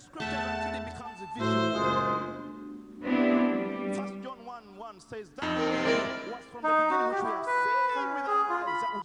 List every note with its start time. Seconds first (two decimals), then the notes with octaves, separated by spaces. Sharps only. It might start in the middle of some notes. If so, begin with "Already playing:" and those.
0.20 E2 A3 E5 F#5 A5
1.05 A5
1.40 A2 F#4 C5 E5
1.74 F#1 G#3 F4
3.03 B3 C4 D4 E4 G4
3.52 G3
5.42 F2 D#4
5.56 C4 A#4
5.72 C3 A#3 C4
5.85 G#3 C4 E4 A#4 D5
6.64 D#4
6.91 F#4
7.12 G4
7.24 E4
7.47 B4
7.96 C#4
8.27 G#4
8.50 F4
8.67 B5